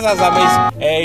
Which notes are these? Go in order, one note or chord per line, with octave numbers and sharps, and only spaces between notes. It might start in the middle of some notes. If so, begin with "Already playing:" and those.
A#4
B2 G#4
A#3 G#4
F#4
F#3